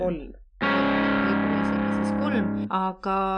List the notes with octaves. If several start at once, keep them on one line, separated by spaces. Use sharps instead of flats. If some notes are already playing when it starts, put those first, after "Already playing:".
G#2 C#4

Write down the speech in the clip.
kolm vot, võib-olla isegi siis kolm, aga